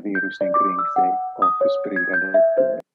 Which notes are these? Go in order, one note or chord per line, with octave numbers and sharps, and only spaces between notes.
G6
D5
D6
E6
F#5
D#6
C#5
G#6
G6
E5
C5